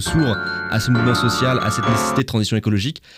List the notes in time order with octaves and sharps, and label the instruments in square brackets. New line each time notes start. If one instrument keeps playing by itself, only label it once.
[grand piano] F#2 D3 F3 A3 D4 [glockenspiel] G6
[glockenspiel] F#6
F6
F#6
[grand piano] F#2 D3 F3 A3 D4 [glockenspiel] F6
[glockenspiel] D#6
E6
D6
D6
[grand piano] D2 C#3 F#3 A3 C4 [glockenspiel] D6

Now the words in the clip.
sourd à ce mouvement social, à cette nécessité de transition écologique,